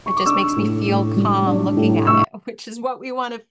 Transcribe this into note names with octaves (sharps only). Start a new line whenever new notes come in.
C#6
D6
D4 C#6 E6
A2
A2
G3
D4
A2
A2 C#6 E6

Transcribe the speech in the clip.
It just makes me feel calm looking at it, which is what we want to